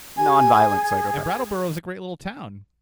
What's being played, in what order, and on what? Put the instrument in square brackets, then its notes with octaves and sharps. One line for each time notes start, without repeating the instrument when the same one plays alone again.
[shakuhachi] G4 [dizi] G#5
[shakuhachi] G#4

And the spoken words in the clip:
Non-violent psychopath. And Brattleboro is a great little town.